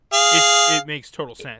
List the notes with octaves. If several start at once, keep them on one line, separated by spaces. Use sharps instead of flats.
G#4 F5